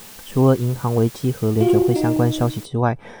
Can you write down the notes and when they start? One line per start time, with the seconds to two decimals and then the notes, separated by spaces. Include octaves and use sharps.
1.61 F4 F#4
1.96 D#4